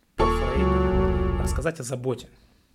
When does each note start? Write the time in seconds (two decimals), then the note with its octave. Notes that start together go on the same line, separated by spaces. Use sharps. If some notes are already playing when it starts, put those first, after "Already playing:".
0.19 D#1 A#2 A4 C#6
0.55 C#2 F#3
0.92 E1 C2